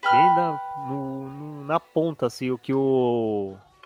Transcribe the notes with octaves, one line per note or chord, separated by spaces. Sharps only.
B4 G5 F6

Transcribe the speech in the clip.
bem na, no, no- na ponta, assim, o que o